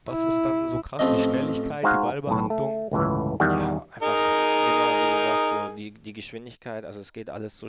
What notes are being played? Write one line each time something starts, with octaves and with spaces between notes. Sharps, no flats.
E4
A1 F2 F3 C4 D#5
G#3 D#4 F#4 C5 F5 F#5
B1 A2
A3
G1 C#2 A2 E3
E2 D#3 G3 F#5
D#4 G#4 A#4